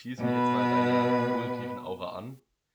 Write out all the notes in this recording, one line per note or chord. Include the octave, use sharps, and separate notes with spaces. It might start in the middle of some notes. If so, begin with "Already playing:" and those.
B2 B4